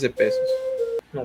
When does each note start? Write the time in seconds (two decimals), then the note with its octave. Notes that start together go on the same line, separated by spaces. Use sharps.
0.17 C5
0.47 C5
0.78 A#4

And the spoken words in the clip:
de pesos, No